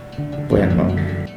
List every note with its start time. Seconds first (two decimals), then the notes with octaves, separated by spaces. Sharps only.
0.18 D3
0.38 D3
0.58 F#2
0.77 F#2
0.97 D3